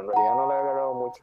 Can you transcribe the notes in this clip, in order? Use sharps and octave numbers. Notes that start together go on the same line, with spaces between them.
F#5 A#5